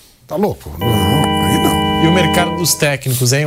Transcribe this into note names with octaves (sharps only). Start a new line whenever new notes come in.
F2 D#3 G#3 B4 G5 B5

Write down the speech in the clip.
Tá louco? Não, aí não. E o mercado dos técnicos, hein?